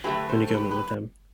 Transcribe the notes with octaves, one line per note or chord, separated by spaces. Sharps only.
D3 F#3 A3 G4 B4
A4 C5
A4
G4 B4
G4 B4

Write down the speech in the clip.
when you go meet with them.